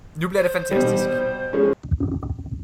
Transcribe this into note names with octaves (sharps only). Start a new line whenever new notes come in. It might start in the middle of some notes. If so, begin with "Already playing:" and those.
C5
B2 G3
F3 G#3 C#4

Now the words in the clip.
Nu bliver det fantastisk.